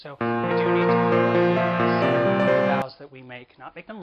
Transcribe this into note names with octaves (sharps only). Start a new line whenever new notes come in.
A#2
F3
A#4
F3
A#4
A#2
A#2 C5
F3
F3 E5
A#2
C3 D5
G3
D5
G3 C5